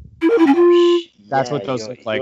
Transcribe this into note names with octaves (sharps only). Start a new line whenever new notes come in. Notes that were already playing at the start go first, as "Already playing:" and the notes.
E4
A#4
E4
C#4
F4